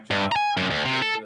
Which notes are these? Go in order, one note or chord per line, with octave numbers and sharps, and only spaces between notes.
G2
G#5 A#5
F#2 C3
D2
C3
A4